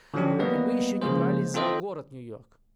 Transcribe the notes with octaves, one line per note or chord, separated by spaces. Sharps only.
D3 F3 F#3 C#4 D4 G4
G3 A#3 B3 B4 D#5
C#3 F3 G#3 A#3 G#4 C5
C4 F4 A4 C5 D#5